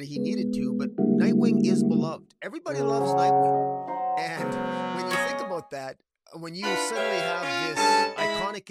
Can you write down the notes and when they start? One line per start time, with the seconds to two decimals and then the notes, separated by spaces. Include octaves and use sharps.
0.16 G#3 B3
0.98 D3 G3 G#3 A#3 E4 F#4
2.68 C#3
2.98 F#3 C5
3.54 D#5
3.87 C5 F#5 A#5
4.37 C#3 F#3 G#3 B3 C5
5.11 C#5 D#5 G#5
6.63 D4 E4 F4 B4 F#5 B5
6.95 G4 B4 C#5 E5 F5
7.42 C#4 F4
7.76 G2 G#3 C#4 A4 A5
8.18 G#3 E4 B5